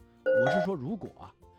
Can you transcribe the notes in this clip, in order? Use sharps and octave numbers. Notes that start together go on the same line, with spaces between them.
C5
D#5 F5